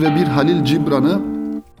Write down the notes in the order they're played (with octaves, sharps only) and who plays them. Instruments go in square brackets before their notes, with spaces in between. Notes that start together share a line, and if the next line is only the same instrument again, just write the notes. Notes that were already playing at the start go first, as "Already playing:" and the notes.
[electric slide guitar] A3 D4 G5